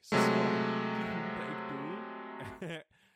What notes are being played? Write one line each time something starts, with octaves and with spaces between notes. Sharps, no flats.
C3 F#3 G#3 A3